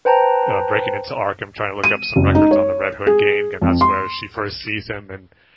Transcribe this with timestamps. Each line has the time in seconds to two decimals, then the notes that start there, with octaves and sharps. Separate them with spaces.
0.05 B4 C5 G5 A5 A#5
1.84 D#7
2.16 F#1
2.35 D#4
2.51 C#5
3.07 G#4
3.62 F2
3.81 C6